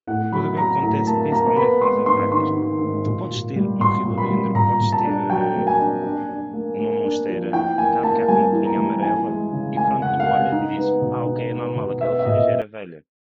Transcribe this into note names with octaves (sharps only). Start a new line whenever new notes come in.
A2 F#5
F#3 B5
F#3 A#5
A2 A#5
A#3 A5
A#3 A#5
B3 B5
G#3 C6
G#2 C6
D#3 C6
D#3
G#2
A#2
A#2
G3
A#2 C6
A#2
B5
G3
A#2 A#5
A#2
A5
D4
F#3 G5
A#3
G#5
D4
D4
D4
A#3
A#3
D4
F3
E3 G5
A#3 G#5
A#3 A5
G3 G#5
E3
A#5
G3
E3 G#5
G#3
C#3
G#3 G#5
C#3 F#5
F5
G#3 F#5
D#4
B3
B2
D#4
B3
B2
B3 E5
E5
A#2 D#5